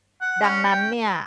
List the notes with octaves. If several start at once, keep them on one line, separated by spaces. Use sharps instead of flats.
F#5
C#4
G5